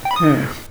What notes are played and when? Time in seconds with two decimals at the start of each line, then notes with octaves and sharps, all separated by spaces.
0.05 G5
0.11 B5
0.16 D#6